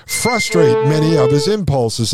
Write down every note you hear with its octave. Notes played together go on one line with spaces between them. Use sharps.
C7
A3
A4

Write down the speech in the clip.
frustrate many of his impulses